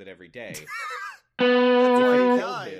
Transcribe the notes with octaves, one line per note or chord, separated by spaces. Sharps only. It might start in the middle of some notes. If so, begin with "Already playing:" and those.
B3